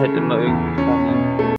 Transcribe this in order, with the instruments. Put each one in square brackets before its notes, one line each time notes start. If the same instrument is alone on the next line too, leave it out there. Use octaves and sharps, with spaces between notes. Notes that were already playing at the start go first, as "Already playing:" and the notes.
Already playing: [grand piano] C#3 A3
E3
E2
C#4
B2
A3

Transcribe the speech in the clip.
halt immer irgendwie funny.